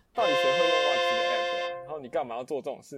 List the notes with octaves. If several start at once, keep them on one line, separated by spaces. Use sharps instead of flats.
F4 C5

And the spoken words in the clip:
到底谁会用 Watch 的 App 啊？然后你干嘛要做这种事？